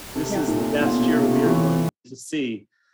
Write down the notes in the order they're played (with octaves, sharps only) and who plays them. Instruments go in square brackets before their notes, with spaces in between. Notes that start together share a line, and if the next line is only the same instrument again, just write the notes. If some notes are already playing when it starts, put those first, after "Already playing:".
[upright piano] C3 [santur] A4
[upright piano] A#2 [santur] C#4
[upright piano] B2 [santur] F4
[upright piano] C3
[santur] A3
[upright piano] C3
[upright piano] E3 [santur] C#5